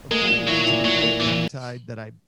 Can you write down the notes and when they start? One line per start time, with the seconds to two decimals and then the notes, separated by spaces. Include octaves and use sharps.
0.11 G#3 A#3
0.29 A#2
0.47 F#3 E4
0.66 A#2
0.85 A#2 F#3
1.03 A#3
1.21 A#2 E3